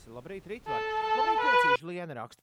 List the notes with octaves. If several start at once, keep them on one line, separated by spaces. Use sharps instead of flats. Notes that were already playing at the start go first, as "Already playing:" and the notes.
A4
A4
B4